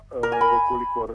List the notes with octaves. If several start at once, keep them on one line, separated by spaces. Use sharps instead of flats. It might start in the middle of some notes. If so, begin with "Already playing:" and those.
A#4
G#5
B5